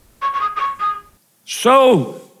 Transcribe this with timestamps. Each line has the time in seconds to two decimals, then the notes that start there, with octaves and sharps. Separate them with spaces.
0.22 C#6
0.34 C#6
0.41 D#6
0.56 D#6
0.60 C#6
0.80 D#6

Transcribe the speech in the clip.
Zo